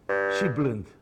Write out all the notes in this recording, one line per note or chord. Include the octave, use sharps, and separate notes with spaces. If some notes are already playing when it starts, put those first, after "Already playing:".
G2